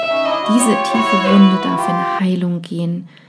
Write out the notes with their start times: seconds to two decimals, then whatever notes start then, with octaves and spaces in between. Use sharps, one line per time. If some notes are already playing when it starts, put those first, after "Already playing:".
Already playing: E5
0.09 C#4 D#4
0.25 D4 E4 D#5
0.42 E4 F#4
0.59 F4 G4 C#5
0.93 E4 F#4 C#5
1.27 B4
1.61 E4 F#4
1.78 F4 G4